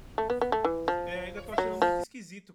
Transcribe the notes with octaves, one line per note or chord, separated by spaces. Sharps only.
A3
B3
B3
A3
E3
F3
F#3
F3